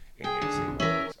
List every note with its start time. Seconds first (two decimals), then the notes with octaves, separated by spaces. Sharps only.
0.24 G#4 G5
0.42 D3 D#3
0.54 F2 C3
0.68 B1 C4
0.80 E2 E3 C#4 A#4 E5